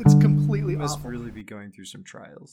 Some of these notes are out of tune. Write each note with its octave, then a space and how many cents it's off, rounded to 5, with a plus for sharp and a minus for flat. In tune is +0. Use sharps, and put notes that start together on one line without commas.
D3 +0 G3 +0